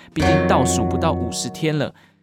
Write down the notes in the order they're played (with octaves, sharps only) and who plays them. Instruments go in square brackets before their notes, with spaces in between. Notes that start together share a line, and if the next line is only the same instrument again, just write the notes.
[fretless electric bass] F2 [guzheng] D#3 F#3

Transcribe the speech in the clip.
毕竟倒数不到五十天了。